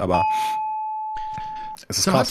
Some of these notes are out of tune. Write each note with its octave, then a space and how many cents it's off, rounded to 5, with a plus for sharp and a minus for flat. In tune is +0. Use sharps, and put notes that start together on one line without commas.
A5 -30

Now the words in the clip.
aber es ist So, krass.